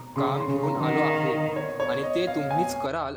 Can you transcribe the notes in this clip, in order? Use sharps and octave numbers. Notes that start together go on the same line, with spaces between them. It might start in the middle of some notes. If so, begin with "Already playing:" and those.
Already playing: A#5
C#3 C6
C6
C#3
A#5
D#3
F#5
F5
D#5
C#5
C#5
D#5
F5
G#5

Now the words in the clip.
काम घेऊन आलो आहे आणि ते तुम्हीच कराल